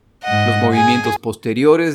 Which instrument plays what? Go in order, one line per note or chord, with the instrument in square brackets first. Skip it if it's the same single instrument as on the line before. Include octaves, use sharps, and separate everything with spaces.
[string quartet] G#2 F#5 [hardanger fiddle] D#5
[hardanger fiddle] G#4 [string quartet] G#5